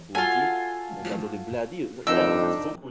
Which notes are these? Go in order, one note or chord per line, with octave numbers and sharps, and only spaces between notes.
F4 F#4 A4 F5 G#5
F2 D4 D#4 E6